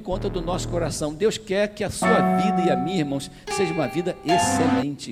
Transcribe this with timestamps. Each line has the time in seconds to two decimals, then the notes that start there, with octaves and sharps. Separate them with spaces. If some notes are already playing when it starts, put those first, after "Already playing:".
0.11 D#1
2.02 F#3 E5 C#6 E6 A6 C#7
3.47 G4 G#4
4.29 G2 B3 C4 F5 G#5 A5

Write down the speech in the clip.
conta do nosso coração. Deus quer que a sua vida e a minha, irmãos, seja uma vida excelente.